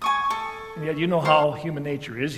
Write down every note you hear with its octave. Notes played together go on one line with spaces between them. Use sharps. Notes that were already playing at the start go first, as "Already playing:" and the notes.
G#5 C#6 D#6
A4
C5 C#5 F5